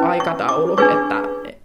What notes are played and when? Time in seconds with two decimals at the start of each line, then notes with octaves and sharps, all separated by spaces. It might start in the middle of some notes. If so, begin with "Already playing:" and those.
Already playing: C#4 E4 B4
0.20 C#6
0.49 D6
0.78 D4 G#4 B4 C#6